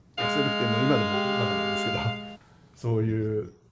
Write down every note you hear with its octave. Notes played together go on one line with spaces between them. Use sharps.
G#3 F5
G4